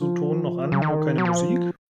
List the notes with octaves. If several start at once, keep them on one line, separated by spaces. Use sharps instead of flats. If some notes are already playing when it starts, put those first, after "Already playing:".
Already playing: F3
C#3
D#3
F#3
F3